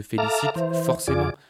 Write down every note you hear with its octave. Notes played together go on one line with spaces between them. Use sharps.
A4 E5 F5 A#5 D6 F6
E3 C5
F2 F4 G#4 D5 D6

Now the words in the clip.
félicitent forcément.